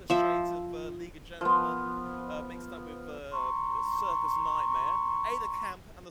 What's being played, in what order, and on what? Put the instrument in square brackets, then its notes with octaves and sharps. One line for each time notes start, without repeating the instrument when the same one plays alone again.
[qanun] F3 E5
[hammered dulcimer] F3 B3
[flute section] A#5 C6 C#6